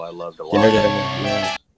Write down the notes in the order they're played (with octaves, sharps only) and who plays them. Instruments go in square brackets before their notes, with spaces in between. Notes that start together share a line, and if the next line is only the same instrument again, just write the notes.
[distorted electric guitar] C2 A5 [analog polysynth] C#5
[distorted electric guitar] C#2 G5 [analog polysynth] E5
[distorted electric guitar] D4 [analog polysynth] G#5